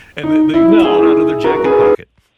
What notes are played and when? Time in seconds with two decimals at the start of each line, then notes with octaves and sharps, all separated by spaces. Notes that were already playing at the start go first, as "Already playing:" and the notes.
0.24 D#4
0.54 E4
0.84 E4 G#4
1.44 F#4 A#4
1.64 G#4 B4